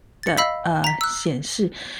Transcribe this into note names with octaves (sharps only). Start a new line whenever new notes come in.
A6 C#7
D#5 F5 B5 E6 B6
A#5 B6
E6 F#6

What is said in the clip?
的呃显示，